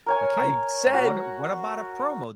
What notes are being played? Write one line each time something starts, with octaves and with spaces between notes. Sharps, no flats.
A#4 C#5 G#5
F#4